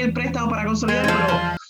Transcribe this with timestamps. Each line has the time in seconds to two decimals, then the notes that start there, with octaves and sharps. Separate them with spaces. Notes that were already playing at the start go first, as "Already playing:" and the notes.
Already playing: E2 B2 D4
0.88 G#3
1.04 G#3
1.08 F3
1.28 F3